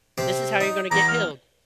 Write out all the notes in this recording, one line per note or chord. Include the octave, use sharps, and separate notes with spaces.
C3 C4 G4
D#4
E2 A#5 D6
F6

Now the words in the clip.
this is how you're going to get healed.